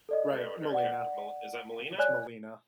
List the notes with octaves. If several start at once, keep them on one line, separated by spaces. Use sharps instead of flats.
A4 D5 D#5
D5 F#5
C#5 D5 G#5 F#6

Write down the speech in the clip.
I right. forgot what her Melina. Is that Melina? It's Melina.